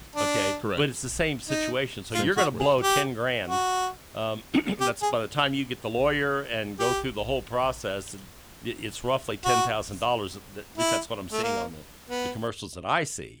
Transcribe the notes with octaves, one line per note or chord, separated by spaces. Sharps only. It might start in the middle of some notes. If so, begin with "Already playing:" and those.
D4
D#4
F4
F#4
G#4
G4
F#4
G4
G#4
G4
F#4
E4
A3
A#3
B3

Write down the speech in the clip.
Okay, Correct. But it's the same situation. So Same you're going to blow ten grand. Um, that's by the time you get the lawyer and go through the whole process. It's roughly ten thousand dollars. At least that's what I'm seeing on the, the commercials that I see.